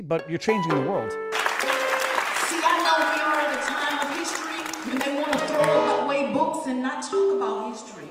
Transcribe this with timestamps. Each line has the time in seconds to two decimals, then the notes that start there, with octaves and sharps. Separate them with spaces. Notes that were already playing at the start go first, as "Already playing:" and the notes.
0.19 C#5
0.49 G#5 B5
0.70 D3 G3 B4 C5
0.93 A4
1.63 C#4 C5
2.85 G#5 D6 F6 F#6 G#6
5.34 F2 D#5
5.58 A2 D#3 A4 C#5
5.74 G#4 B4 A5
7.13 G4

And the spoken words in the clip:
but you're changing the world. See, I know we are at a time of history when they want to throw away books and not talk about history.